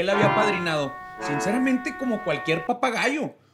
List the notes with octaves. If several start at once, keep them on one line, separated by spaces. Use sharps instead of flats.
D3 G3 F4
F#4
A2 F#3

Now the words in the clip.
él había padrinado, sinceramente como cualquier papagayo,